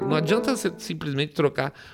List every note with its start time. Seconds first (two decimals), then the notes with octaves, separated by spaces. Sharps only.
0.01 G3
0.10 B3
0.19 G#3
0.28 B4
0.37 A3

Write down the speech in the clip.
Não adianta você simplesmente trocar